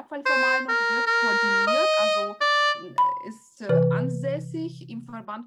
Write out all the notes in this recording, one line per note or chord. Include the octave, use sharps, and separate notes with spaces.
C5
A#4
A#4
D#5
D5
B5
C3 E3 B4